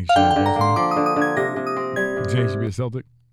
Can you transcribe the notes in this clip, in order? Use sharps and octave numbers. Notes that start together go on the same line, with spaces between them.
F5
D3 G5
G5
D3
A#5
A#3
C6
F3 D6
D#6
D3
D#6
D3
G#6
C3 A#6
C3
D#6
C4
G3 G#6
C3
C3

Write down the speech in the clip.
He should go to Boston then? You saying he should be a Celtic?